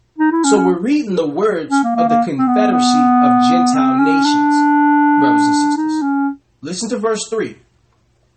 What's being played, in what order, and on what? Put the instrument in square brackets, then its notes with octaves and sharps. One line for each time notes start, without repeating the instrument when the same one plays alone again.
[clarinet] D#4
E4
C#4
C#4
C#4
A#3
A#3
A#3
C4
B3
B3
C4
C#4
D4
D#4
C#4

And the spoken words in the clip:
So we're reading the words of the confederacy of Gentile nations, brothers and sisters. Listen to verse 3.